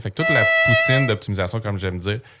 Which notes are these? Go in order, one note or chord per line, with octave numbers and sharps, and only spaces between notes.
E5